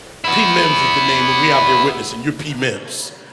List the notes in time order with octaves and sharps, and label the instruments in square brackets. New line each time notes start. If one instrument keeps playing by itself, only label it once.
[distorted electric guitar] B3 E4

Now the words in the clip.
P. Mims is the name when we out there witnessing. You're P. Mims.